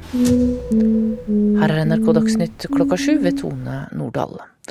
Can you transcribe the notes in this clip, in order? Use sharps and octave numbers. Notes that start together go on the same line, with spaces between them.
B3
A3
G#3
A3
C#4
C#4